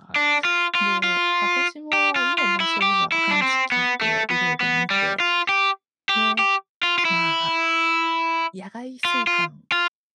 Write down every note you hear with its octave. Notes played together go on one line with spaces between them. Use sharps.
D4
F4
F4
F4
G4
F4
F4
E4
G4
E4
D4
C4
B3
A3
B3
B3
G3
F4
G4
G4
G4
F4
F4
E4
F4
F4
F4